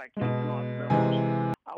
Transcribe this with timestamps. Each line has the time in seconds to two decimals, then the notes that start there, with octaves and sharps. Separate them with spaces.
0.16 B2 G#3
0.90 C3 E3 G#3 G#5